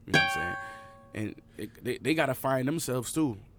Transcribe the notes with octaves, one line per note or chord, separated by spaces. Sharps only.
C#5 G5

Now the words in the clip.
You know what I'm saying? And it, they they gotta find themselves too.